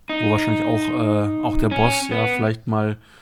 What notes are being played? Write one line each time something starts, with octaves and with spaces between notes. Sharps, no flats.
D#4
C#4
B3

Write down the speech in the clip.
wo wahrscheinlich auch, äh, auch der Boss ja vielleicht mal